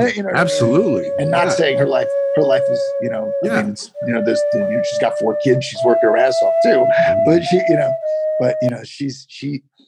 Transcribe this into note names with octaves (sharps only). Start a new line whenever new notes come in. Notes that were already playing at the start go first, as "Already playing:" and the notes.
C#5
D5
E5
F5
E5
D#5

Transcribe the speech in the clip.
you know absolutely and not yeah. saying her life her life is you know Yeah. i mean it's, you know there's you know, she's got four kids she's working her ass off too Mm-hmm. but she you know but you know she's she